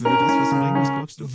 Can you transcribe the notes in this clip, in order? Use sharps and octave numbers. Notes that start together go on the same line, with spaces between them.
C#4 A#4
C#4
C#3
C#4